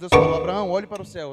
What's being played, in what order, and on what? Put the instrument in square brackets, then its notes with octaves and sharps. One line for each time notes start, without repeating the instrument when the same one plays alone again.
[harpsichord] E2 D#3 B3 D4 C#6 D6